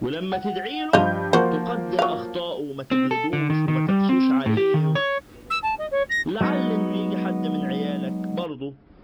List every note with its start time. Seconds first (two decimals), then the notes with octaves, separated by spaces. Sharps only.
0.32 F#5
0.93 G2 F3 C5 D#5 F5 G6
1.33 F3 A#3 F#4 C5
1.99 F#3 F5
2.91 C4
3.11 A4
3.33 D3
3.50 D#3
3.68 D#3
3.89 G3
4.09 C4
4.46 A2
4.57 G4
4.74 D#3
4.95 C#5
5.50 E6
5.63 A5
5.79 D#5
5.91 C#5
6.10 A#6
6.41 F#3 G#3 B3 D#4